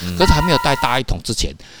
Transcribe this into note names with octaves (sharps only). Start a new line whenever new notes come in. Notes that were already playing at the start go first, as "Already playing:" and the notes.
A#5 B5 F6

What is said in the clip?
可是还没有带大一统之前，